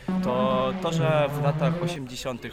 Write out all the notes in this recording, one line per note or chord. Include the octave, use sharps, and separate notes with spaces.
F#3
A3
G#3
G#3
G3
F#3
E3
C#3
C#3
D3
D#3
E3
F3